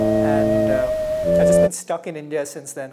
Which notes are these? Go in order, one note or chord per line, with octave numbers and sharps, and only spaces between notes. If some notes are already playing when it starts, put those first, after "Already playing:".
Already playing: A2 D#5
F2 D5